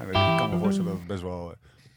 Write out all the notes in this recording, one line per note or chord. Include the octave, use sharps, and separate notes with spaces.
G2 E4 G4
E3
F3
G3
F3